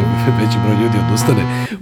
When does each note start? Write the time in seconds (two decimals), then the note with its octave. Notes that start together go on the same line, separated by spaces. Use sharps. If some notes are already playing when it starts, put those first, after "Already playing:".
Already playing: A#2
1.21 B2